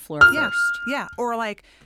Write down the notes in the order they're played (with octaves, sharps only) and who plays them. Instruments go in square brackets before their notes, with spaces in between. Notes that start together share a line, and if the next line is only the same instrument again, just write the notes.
[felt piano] F6